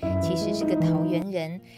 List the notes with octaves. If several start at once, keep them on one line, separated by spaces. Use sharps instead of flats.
F#2 E4
E3
G#3
D#4
E3